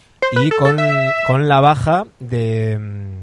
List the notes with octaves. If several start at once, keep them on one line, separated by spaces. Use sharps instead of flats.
C5
B4
A4
A4
E5